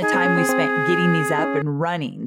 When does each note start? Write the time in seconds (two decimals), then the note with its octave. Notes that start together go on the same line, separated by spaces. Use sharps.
0.01 D#4 G#4
0.14 C4
0.25 C#4
0.37 C4
0.49 C4
1.39 D#4
1.44 C#4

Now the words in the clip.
of time we spent getting these up and running.